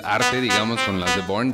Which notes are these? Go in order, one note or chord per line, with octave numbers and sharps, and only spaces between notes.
B3
B3
C4
B3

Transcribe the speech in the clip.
arte, digamos, con las de Bourne,